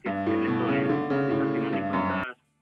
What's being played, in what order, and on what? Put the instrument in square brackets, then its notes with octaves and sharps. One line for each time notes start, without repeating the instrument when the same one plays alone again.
[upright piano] G2
A2
B2
C#3
D3
C#3
A2
G2
F#2